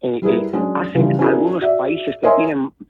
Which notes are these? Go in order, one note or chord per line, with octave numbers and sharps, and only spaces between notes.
G3 E4 G#4 A#4 B4
F#3 G#3 C#4 D4
C#3 E3 F3 G3
C#4 D4 E4 F#4 G#4 A#4
F#4 D5 E5
A#4 C#5 D#5 E5 G#5 C6